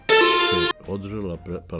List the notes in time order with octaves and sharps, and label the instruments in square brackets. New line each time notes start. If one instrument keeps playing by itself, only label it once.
[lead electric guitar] A4
F4